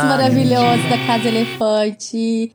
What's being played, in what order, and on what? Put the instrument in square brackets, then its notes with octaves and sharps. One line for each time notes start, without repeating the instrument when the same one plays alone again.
[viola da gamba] A#2
[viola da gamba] C3 [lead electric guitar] F#4 G5